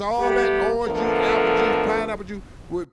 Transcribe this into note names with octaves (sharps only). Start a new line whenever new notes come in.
G3 A3 B3 G4
D3 F3 A3 B3 A4 A#4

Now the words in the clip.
all that orange juice, apple juice, pineapple juice with